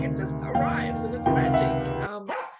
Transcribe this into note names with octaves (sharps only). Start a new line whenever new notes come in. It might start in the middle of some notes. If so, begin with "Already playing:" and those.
Already playing: D2 C3 D#3
F1 D#2 D#3 F5 G5
C#2 C3 D#3 G5
F#5
F5
E5 F#5